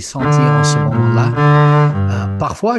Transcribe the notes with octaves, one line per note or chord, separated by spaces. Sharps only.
D3
A#2
D3
G2